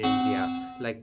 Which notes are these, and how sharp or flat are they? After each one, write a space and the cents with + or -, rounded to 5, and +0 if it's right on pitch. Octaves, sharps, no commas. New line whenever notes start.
C4 -20 F#4 +10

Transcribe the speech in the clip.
India, like